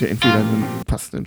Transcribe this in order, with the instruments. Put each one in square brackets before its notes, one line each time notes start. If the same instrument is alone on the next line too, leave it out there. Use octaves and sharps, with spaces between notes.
[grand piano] A#2 F3 C4 G4 [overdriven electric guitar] F4
[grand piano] A#2 F3 C4 G4